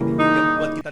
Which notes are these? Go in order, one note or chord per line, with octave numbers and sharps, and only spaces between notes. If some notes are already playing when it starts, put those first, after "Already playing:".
Already playing: C#3 E3 G3 A#3
D#4